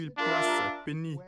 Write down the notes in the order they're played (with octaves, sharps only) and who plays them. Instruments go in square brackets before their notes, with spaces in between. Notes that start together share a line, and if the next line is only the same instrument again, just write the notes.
[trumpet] D4 [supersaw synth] F4 A#4 E5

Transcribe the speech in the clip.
il place Penny